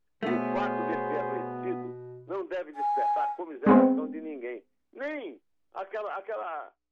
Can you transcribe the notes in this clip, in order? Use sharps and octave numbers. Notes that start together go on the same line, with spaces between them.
B2 A3 B3 G#4 C5 C#5
G#5
G#3 B3 C4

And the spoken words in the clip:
E o fato dele ter adoecido não deve despertar comiseração de ninguém. Nem aquela, aquela